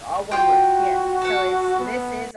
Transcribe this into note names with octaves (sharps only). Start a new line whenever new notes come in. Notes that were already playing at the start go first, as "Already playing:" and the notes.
F4 F#4 G5
A4 F#5
B3